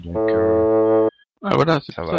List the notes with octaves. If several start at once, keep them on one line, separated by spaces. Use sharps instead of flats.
A2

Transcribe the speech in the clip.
donc. euh, Ah voilà, c'est Ça pour va.